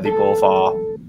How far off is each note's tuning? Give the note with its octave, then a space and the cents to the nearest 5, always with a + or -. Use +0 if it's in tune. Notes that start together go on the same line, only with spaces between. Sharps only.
A4 +0